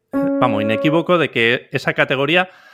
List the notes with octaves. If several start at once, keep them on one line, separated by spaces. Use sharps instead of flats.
C#4